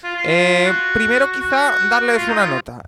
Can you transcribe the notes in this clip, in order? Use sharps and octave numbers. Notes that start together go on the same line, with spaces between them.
F4
F4
F#4
F#4
F4
D#4
F4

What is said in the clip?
Eh, primero quizá darles una nota.